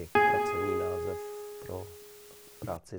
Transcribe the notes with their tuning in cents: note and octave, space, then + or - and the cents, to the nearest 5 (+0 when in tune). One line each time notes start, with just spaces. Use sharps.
G#4 +0 G#5 +0